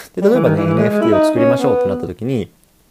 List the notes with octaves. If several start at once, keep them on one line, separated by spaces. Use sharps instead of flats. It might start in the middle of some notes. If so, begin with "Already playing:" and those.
G3
E3
D#3
E3
E3
G#3
G#3
E4
D#4
C#4
B3